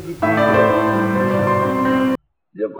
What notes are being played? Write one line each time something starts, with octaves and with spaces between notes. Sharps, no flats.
A2 E5
D5
A2
C5
A2 C5
G3
B2 C5
D5
B2
C6
C4
C4